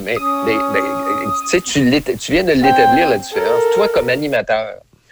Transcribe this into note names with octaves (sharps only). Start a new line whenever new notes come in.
C#4 D#6
C4 G5
A4 A#4